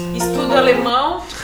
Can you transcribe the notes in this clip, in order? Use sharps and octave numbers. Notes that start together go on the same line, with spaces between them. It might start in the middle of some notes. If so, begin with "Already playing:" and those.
Already playing: F3
F4 A#4
C4
F4 A#4
G#4